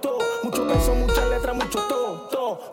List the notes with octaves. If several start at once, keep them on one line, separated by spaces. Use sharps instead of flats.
A#4
D2
E3
A#4
G#4